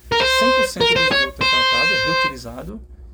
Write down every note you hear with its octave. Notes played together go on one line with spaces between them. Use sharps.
A#4
C5
A#4
C5
C#5
C5